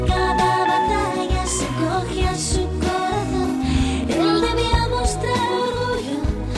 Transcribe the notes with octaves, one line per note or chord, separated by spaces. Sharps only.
A5
A5
C#4
C6
E5
C4
E4
B4
F#5
F4
F#4